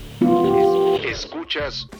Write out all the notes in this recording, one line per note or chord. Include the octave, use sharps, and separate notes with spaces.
B3 F4
G4